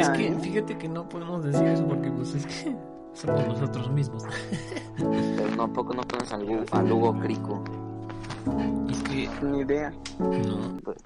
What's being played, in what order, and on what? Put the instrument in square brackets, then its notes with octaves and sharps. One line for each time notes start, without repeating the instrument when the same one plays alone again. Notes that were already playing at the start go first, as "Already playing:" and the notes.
Already playing: [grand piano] E3 C#4 A4 E5
E3 C#4 F#4 B4 E5
A2 A3 F#4 B4 E5
E3 A3 C#4 A4
A2 F#3 C#4 F#4
C#2 C#3 A3
F#3 C#4 A4